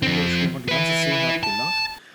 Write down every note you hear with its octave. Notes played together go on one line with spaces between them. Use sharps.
F3 C4
E4 B4
A5